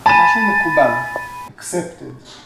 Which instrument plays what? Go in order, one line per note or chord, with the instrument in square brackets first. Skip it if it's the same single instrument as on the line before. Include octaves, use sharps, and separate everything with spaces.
[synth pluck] G#5 B5 D#7 [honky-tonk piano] A5 E7 [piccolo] A6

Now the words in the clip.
משהו מקובל, accepted,